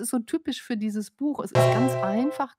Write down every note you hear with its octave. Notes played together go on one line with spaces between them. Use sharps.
B2 C5 E5 G5